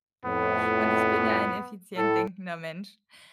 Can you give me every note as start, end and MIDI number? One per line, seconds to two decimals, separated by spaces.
0.25 1.61 41
0.25 1.61 45
0.25 1.73 59
1.97 2.23 45
1.97 2.23 69